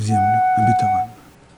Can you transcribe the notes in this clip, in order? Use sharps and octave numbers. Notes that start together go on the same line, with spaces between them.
F#5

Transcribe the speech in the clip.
землю обетованную.